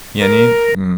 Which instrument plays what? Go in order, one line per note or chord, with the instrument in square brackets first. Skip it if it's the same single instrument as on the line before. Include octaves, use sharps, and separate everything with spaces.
[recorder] A#4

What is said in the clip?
یعنی